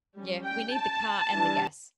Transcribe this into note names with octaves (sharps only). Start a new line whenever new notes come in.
G3 C#4
G5
A5
E3 G3 D4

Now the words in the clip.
Yeah, we need the car and the gas.